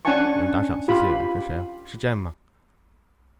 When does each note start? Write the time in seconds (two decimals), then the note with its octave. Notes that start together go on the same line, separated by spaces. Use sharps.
0.05 C#4 D4 F#5 G#5 A5 C#6
0.88 F4 G4 B5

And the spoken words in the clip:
有人打赏，谢谢这谁啊？是 Jam 吗？